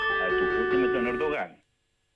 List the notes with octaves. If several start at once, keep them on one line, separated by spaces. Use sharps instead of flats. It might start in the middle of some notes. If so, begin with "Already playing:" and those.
Already playing: A4 D6 A6 E7 G7
G4
F#4
G4
F#4
F#4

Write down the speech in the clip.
του Πούτιν με τον Ερντογάν.